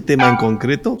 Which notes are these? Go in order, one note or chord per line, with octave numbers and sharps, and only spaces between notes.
F#5 G5 B5 D6 F6 C#7